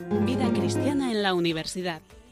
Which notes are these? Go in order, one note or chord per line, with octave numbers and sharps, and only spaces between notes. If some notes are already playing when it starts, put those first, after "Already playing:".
Already playing: F3
G2 G#3
G3
F3 G#3
G3 A#3
G#2 G#3 C4
F3 C4 D#4